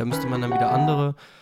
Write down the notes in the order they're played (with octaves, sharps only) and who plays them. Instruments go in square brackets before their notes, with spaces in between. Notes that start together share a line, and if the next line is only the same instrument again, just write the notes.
[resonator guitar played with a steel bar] D#3 C#4 B4
F#4
[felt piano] G4 F#5
[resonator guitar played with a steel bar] D#3 A3 B3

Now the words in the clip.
Da müsste man dann wieder andere